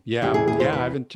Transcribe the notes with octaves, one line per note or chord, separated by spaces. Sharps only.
E2 C3 E3 G#3 C4 G4
G#4
G#4
C5
B4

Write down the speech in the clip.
Yeah, yeah. I haven't.